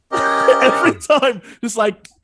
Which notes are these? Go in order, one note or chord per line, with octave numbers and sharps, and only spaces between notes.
C#4 G4 A#4 D#5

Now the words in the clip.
every time, just like,